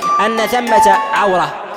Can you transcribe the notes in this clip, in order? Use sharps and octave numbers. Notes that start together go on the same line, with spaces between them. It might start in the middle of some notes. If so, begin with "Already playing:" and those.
D6
G#4
A5
C#5
G#5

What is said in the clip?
أن ثمة عورة